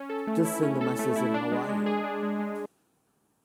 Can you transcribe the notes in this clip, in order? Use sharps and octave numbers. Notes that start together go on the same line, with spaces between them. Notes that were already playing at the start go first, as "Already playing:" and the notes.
Already playing: C#4
A4
A3
E4
C#4
A4
A3
E4
D4
G#3
G#3
G#4
D4
G#3
G#3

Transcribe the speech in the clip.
Just send the message and how are you?